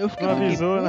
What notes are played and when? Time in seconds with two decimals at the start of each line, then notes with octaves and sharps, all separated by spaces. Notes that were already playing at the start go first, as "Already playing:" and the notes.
Already playing: F5
0.18 D5
0.29 C3 E5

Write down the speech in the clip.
Eu fiquei, eu fiquei avisou, né?